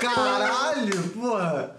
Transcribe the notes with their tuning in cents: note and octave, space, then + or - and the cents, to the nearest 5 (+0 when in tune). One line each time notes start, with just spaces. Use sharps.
C4 -35 G#4 +0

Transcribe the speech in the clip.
Caralho, porra!